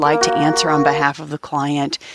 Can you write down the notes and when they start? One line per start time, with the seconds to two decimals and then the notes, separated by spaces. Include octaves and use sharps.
0.05 A#4
0.13 A#3
0.21 F#4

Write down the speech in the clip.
like to answer on behalf of the client.